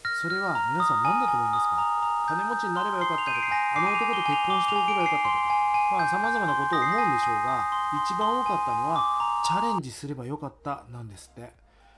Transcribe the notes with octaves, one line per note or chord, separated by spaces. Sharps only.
F6 A#6
F6
A#5
D#6
G#5
G#5
D#6
A#5
A#5
G6
G6
C6
C6 C7
F7
G6 D#7
D7
C7
G#5 A#6
D6 C7
D#7
F7
G#5
G7
G#5
F7
D6 G7
F7
G#5
D7
G#5
C7
C6
G#5
G#5
G6
G6
C6
D#6 A#6
C7
A#6
G#5
G#5
D#6
C6
C6
C6
G#5
G#5
D6
A#5
A#5